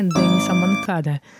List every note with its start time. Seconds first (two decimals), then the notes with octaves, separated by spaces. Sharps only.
0.11 E6
0.15 G#1 D6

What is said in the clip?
Денисом Манкада.